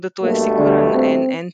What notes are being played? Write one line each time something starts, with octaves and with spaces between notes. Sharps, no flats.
G2 B2 A3 A#3
D3
C4